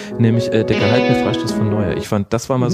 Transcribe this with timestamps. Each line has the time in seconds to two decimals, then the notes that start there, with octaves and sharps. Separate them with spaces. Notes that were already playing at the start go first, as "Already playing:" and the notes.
Already playing: G#3
0.11 B2
0.34 C#5
0.56 B2
0.73 G#3
0.80 B3 C#5
1.03 E4
1.25 E4
1.48 G#3
1.71 G#3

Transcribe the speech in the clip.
nämlich äh, der gehaltene Freistoß von Neuer. Ich fand, das war mal mhm.